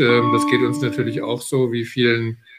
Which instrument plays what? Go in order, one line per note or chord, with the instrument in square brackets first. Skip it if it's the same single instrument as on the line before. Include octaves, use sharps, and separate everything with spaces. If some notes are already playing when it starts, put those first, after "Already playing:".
[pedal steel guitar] D4 C#6